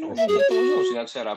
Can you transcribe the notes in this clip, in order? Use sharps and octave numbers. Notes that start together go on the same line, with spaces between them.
E5
G#4
C#5
F#4